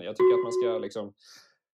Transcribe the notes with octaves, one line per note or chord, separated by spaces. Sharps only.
F#4